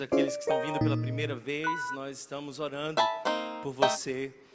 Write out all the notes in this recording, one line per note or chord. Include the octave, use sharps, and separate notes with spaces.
C#4 E4 F4 G#4 C5 D5
D5
A#4 C#5 D#5 G5 A#5
A#2 D#4
B5 F#6
E5 G#5 A5 B5
A#3 C4 D#4
A3 D#5 E5 G5 A#5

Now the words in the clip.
aqueles que estão vindo pela primeira vez. Nós estamos orando por você